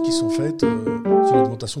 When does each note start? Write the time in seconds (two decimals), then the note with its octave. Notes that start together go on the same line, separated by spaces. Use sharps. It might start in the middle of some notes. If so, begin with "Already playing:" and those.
Already playing: E4
0.63 A#3
0.86 A#3
1.05 G3
1.10 A3 G4
1.34 C4